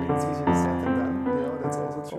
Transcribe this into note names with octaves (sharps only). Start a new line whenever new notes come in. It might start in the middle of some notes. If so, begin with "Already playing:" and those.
Already playing: F2
D3
F2
C4
B3
D3